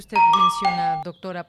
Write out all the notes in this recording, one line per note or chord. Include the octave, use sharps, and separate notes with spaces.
A#5
D6
G5